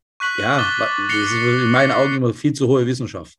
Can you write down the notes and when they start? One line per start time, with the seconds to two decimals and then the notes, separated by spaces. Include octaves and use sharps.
0.20 C#6 F#6 B6 F#7
0.59 D6 A6 G7
1.09 A#6 C7 C#7 F7 G7
1.74 C7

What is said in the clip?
ja, das ist in meinen Augen immer viel zu hohe Wissenschaft.